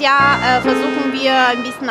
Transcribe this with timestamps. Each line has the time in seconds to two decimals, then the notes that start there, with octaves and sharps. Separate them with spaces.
0.19 B1 F5
0.64 C4 D#4 G#4 A4
1.26 D#5